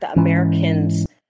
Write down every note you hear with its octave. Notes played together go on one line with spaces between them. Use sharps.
G#2 E3 C#4